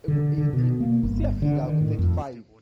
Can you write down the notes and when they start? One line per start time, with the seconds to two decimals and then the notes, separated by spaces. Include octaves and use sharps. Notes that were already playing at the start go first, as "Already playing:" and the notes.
0.08 D3
0.38 D3
0.53 B2
0.80 A#3
1.03 G1
1.42 D3
1.63 D#3
1.81 A2
1.99 F2